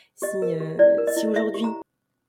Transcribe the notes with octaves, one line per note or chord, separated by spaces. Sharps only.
G4 D#5
A#4
G4
E4 D5
A#4
D#5
E4
E4 E5
G4
A#5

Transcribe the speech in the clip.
Si, euh, si aujourd'hui,